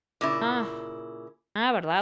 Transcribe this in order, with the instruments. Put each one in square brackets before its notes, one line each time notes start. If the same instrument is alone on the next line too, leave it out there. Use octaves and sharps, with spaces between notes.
[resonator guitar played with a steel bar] A#2 C#3 E4